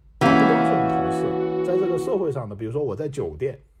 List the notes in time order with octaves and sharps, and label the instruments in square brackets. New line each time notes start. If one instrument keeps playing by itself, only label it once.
[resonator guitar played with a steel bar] E3 C#4 [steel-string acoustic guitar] A#3 G4 F5 [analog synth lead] F#4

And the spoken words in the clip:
啊，不光是我们同事，在这个社会上的，比如说我在酒店